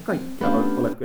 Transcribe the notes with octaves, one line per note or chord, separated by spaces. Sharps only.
C4
A3 B3 C#4 D4 G4 F5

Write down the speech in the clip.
kaikkialla? Oletko